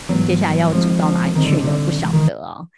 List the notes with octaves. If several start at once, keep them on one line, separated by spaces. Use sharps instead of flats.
G#2 E3 F#3 G3 B3
F3 G#3 C4 D#4
A#2 D#3 G3 C4 D#4
D3
C3
D3
E2 C3 E3 G#3
D#3